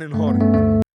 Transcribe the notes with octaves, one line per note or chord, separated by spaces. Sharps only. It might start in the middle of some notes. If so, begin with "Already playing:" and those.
G2 A3
B3
G2
A3 C#4
D2 A3